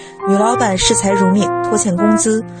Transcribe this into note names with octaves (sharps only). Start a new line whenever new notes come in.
G4
A#4
A#4
F4
E4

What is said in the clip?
女老板视财如命，拖欠工资；